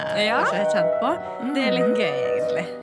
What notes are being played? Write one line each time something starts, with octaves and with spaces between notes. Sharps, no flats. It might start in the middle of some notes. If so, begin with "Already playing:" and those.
Already playing: D#3 G#5
F#3
G2 G5
D#3 G5
G5
D#3 F#5
G2 E5
F#3 E5
F#3
F#3
F#3
B2 D#5
B2
D#5
F#3
D5
B2
G2 D#5
G2